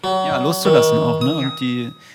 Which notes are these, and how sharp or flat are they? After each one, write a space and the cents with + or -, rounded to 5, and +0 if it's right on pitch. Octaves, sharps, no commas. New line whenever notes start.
F#3 +30
D#3 +30
D#6 +20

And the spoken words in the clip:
Ja, loszulassen auch, ne? Und die